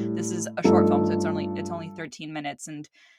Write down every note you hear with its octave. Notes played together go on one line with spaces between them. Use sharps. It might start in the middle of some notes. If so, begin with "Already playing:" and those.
Already playing: A2 G3
G2 F3 A3 D#4 A4